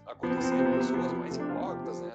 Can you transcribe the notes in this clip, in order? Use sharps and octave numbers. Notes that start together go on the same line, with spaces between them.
F3 B3
C4
B3
F3 C4
B3
C3 C4
B3
C4
C3 B3
C4
F3 B3
F3
C3 A3
D4
C3 F4
B3
F3 G4
F3